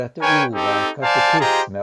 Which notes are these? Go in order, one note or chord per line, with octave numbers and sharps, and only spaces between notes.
A#4 B4 C#5 G5 G#5
C4 D#4 G4 A4
C5 D5 F5 G#5 A5
F4 G4 G#4 C5 D#5 A#5